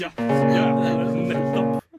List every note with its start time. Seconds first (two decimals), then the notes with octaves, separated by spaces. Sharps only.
0.18 A#2
0.29 C#3
0.41 A#2
1.34 C#3
1.53 A#2